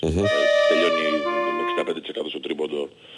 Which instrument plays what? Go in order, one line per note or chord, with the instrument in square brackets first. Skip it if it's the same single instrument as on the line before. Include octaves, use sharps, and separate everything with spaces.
[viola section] D5 [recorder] D#5
[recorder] F4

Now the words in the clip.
Ε, τελειώνει με 65% στο τρίποντο.